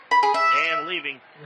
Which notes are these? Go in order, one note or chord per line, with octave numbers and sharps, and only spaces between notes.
B5
G#4
E5